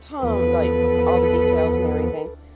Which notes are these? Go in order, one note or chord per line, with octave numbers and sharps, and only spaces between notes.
E2 F3 B3 A4 B4